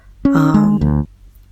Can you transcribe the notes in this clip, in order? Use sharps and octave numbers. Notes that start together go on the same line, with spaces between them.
C#4
G#3
D2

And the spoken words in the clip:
嗯，